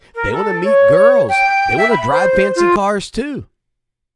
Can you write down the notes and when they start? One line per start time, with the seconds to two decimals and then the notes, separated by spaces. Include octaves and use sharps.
0.15 A#4
0.32 A4
0.64 C#5
1.29 G5
1.77 E5
1.90 B5
2.11 C5
2.55 F4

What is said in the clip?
They want to meet girls. They want to drive fancy cars too.